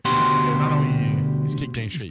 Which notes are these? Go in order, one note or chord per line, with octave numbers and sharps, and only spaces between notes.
D2 B2 G4 C5 F#5 C6